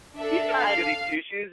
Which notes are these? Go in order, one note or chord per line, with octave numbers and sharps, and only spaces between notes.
D4 A4 E5
F5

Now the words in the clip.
He's not goody two shoes.